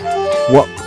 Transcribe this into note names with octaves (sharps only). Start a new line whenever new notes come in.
F5
G4
D5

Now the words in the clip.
what